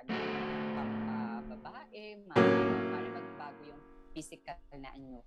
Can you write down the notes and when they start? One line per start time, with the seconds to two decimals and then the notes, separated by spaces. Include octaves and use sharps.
0.09 A3 C4 D#4 F#4 A4
2.36 A2 F#3 A#3 C#4